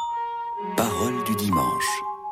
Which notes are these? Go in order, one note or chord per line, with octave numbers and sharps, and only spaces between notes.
A#4
F#3 G#3 G#4
G4 C6